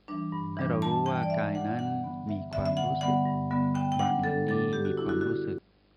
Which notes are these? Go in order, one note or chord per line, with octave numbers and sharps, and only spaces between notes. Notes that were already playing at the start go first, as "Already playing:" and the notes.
E3 G3 D4
G2
E3 G3 D4
G2 A5
E3 G3 D4 G5
D5
G2 E5
E3 G3 D4 F#5
G2 F#5
D3 G3 B3
G2 E5
D3 G3 B3 E5
E5
G2 F#5
D3 G3 B3 F#5
G2
D3 G3 B3
D3 G5
G5
G3 D4 F#5
D3 A4
G3 D4 A4
D3 G4
F#4
G3 D4 E4
F#4
D3 F#4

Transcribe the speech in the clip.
ให้เรารู้ว่ากายนั้นมีความรู้สึกบ้านหลังนี้มีความรู้สึก